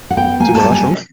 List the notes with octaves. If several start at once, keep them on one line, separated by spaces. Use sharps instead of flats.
F#5
B3 G5
A#3 G#5
A5
G3
G#5